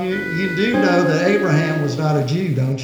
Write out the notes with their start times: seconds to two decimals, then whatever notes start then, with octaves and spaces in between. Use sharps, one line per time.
0.11 G1 B4
0.74 F3 C#4 D4 G#4 C5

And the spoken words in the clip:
you, you do know that Abraham was not a Jew, don't